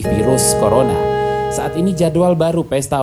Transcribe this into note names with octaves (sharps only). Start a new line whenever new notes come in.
C2 A2 F#3 G#4 A#4 D#5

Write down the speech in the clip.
virus corona. Saat ini jadwal baru pesta